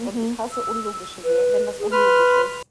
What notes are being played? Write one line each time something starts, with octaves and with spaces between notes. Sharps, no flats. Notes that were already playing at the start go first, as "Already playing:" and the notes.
E6
B4
G#4
B4 C6 F6